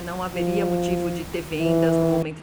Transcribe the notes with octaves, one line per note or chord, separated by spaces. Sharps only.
F3
E3